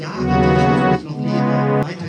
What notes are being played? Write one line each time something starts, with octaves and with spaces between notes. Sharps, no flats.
D#2 C#3 F#3 B3 F#4
C#3 G#3 B3